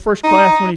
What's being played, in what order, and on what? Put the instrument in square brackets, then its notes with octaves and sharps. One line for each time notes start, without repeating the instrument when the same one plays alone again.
[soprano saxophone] D#4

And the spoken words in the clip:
first class when he